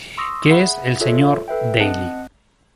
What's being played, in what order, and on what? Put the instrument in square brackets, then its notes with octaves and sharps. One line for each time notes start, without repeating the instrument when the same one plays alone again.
[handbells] C6 C#6 D#6 E6 A#6
G#4 E5 F#5 B5
F4 G#4 A4 C#5 E5
A4 B4 E5 G5
C4 D#5 F#5 A5 F#6 C#7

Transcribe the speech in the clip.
que es el señor Daly.